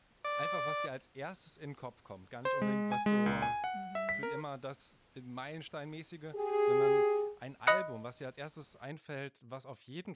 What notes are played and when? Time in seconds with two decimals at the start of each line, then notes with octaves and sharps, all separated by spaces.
0.25 D5
2.45 C5
2.62 G#3
2.92 G#5
3.06 G#3
3.26 C#2
3.42 G#5
3.64 F#5
3.95 E5
4.09 B6
4.23 A#4
6.35 G4 G#4
7.67 D#5 B5 D#6 F#6 C#7